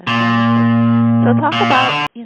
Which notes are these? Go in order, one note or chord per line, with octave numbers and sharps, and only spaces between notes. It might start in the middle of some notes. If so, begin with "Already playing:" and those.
A#2
A#2
B2
D3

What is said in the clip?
That's wonderful. So talk about, you